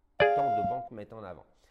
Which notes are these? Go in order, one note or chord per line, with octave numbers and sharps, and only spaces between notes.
G#4 D5 F5